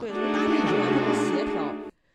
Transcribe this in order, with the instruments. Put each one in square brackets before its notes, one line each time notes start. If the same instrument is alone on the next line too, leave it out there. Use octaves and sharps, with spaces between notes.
[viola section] A3 D4 D#4 F#4 G#4